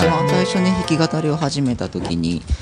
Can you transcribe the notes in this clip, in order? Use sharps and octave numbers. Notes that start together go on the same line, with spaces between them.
F3 B4
A3
A#2
F3